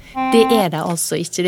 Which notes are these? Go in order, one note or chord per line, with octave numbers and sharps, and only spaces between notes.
C4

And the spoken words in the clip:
Det er de altså ikke.